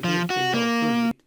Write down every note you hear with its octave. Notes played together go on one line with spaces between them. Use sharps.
F3
F#4
A#3